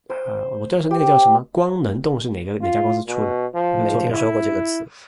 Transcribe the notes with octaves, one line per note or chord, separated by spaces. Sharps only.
C5
G4
F4
B2
F3
E4